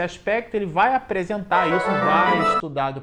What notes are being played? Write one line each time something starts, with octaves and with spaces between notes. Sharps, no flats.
A#4 C5 D#5 E5 B5
B4 C#5 F#5
G3 A4
E2 F3 G3 A#3 A#5 D6
F2 G#2 A#3 B5
D3 B3 E5 D#6 E6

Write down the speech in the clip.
aspecto, ele vai apresentar isso, vai estudado